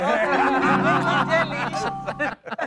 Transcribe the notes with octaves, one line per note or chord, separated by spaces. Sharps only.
C4 C#4 F#4 A#4
C#3 F3 G3 A#3 B3 D#4
A5 A#5 C6 C#6 F6
G5 C#6 D6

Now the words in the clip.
¿no? Es un.